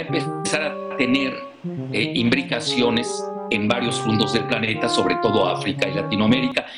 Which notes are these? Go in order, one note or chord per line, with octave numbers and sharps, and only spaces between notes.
C#3 G4
D#3
G3
C#5
F3
C3
C3
D#3
F3
F3
D#3
C#3 G#4
C#3
D#3
G3
G3
G3
G#3
G3 G4
C3
C#3
C#3
D#3 F4
C3
C#3
C#3
C#3 C#4
D#3
D#3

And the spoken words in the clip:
empezar a tener eh, imbricaciones en varios puntos del planeta, sobre todo África y Latinoamérica,